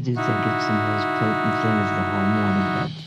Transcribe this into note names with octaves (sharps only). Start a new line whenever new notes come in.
D#4 E4 F#4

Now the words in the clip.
do think it's the most potent thing of the whole morning, that,